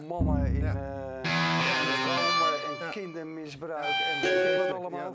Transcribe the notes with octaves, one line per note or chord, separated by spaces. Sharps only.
C#2 G2 F3 C4
E2
C3
D5
G5
F#4 C#5